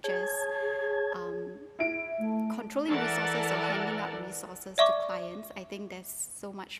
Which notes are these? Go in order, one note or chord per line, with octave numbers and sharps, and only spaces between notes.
G#4 C#5 A5 G#6
E4 D7
A3
E3 A4 A#4 D5 F#5 A5
D5 E5 C#6 D6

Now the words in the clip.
just um, controlling resources or handing out resources to clients. I think there's so much